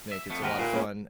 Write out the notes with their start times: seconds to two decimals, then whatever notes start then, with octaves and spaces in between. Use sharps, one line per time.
0.12 E5
0.30 F2 A3 B3
0.42 D#2 A3 A#4 B4 F#5
0.59 A#2
0.73 A#3 C#4 G#4